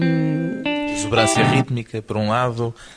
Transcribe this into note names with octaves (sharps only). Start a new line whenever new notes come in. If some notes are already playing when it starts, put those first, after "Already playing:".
C4
D4
E4 G4
B2 D3 F#3 A3 D#4 G4